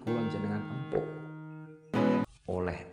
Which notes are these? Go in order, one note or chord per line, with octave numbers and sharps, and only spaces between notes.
D#3
B2 E3 G#3 B3 C#4 B4